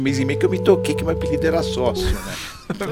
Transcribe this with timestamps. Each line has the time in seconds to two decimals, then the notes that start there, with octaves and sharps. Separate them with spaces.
0.08 G#2 A4
0.21 B4
0.33 A4
0.45 B4
0.52 F#3
0.59 A4
0.71 B4
0.84 A4
0.96 D#2 B4
1.09 A4
1.22 B4
1.34 A4
1.42 F#3
1.47 B4
1.60 A4
1.86 F#2 G#4
1.96 F#4